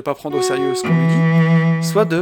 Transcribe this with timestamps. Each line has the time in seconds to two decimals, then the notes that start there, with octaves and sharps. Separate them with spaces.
0.32 F#4
0.84 E3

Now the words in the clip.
pas prendre au sérieux ce qu'on lui dit, soit de